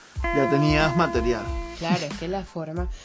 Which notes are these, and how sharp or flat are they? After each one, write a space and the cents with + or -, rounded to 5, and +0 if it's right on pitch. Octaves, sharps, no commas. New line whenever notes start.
F4 -45